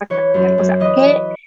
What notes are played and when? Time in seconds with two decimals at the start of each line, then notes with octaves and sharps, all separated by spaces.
0.10 E3 C#5
0.34 F#2
0.58 F#2
0.80 E3 D#5
1.04 E3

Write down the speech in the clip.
a cambiar, o sea, ¿qué,